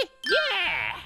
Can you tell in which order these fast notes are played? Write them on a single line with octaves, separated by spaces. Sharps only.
G7 A6 G6 F6